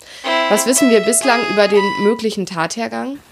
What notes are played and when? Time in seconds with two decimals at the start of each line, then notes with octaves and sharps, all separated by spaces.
0.24 C4 E4
0.75 E5
1.22 G#4
1.75 B5